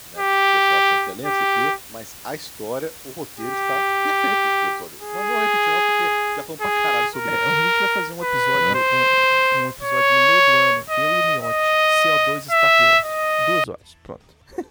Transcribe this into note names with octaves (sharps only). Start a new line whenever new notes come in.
G4
G4
G4
G#4
G#4
A#4
B4
C5
C#5
D#5
D#5
E5
D#5